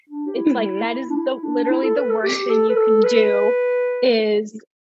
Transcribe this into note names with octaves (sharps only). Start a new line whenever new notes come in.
D4
G4
E4
D4
E4
D4
D4
E4
A4
B4
A4
G4
G4
A4
B4
A4
B4